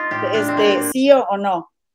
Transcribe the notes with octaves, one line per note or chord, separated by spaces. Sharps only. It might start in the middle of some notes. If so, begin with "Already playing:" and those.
Already playing: D#4 F4
A2 G4
A2 D4
C4
A2 A#3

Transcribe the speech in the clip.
Este, ¿sí o no?